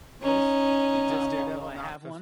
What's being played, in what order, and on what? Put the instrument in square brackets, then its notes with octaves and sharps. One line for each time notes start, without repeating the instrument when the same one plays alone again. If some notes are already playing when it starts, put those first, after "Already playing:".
[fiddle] C#4 D#4